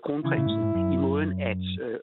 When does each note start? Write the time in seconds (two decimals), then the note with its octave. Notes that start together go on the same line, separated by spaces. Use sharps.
0.24 C#3 E3 E4
0.37 A2 C#3
0.45 G#2
0.50 A2
0.62 G#2
0.75 F#2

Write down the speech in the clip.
kronprinsen i måden at øh,